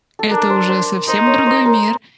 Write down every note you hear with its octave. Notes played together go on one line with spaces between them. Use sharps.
A4
D4 A#4
C5
C5
D#4 C5
C#5
C5
A#4